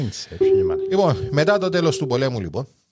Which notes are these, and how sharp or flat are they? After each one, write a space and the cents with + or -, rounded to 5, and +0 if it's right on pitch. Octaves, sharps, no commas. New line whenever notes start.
G4 -35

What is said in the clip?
Τα Inception και μάνα. Λοιπόν, μετά το τέλος του πολέμου, λοιπόν,